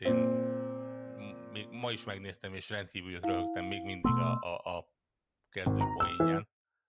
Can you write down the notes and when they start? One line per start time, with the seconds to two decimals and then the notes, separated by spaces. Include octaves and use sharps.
0.05 A#2 C4
3.23 E4 F5
4.04 B2 A3 B3 C6 E6
5.66 G#1
5.81 A#5
6.00 E6
6.20 E3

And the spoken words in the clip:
Én még ma is megnéztem, és rendkívül jót röhögtem még mindig a, a, a kezdő poénján.